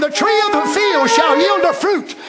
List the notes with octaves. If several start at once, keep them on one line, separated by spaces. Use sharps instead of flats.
G#4
B4
A#4
C#5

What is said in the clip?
the tree of the field shall yield her fruit,